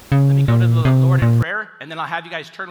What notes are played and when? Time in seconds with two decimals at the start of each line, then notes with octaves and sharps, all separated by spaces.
0.12 C#3
0.48 A#2
0.85 C3
1.22 A#2